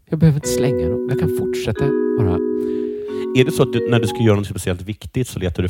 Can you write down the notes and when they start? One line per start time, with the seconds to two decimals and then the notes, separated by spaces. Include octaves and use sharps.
0.43 B3 F#4 B4
1.09 F#4
1.75 B3 D#4 F#4 G#4
3.08 A#3 C#4 F#4
3.74 A#4
4.07 G#5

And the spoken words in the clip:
Jag behöver inte slänga dem. Jag kan fortsätta bara. Är det så att du, när du ska göra något speciellt viktigt så letar du